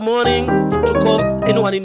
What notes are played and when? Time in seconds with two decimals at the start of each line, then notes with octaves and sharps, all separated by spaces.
0.24 D#2 G4
0.48 D#3 G3 C4 G4
0.72 D#2 G#4
0.83 A#4
0.95 D#3 G3 C4 C#5
1.07 C#5
1.18 C2 D#5
1.42 G3 D#5
1.45 C3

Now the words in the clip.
morning to call anyone in